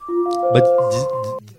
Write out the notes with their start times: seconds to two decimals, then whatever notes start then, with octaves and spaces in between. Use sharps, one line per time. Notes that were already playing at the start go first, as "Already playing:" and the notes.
Already playing: D6
0.09 F4
0.26 F5
0.43 C5
0.60 C5
0.78 C6
0.96 C6
1.13 C6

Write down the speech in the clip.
Bah, dis- dis-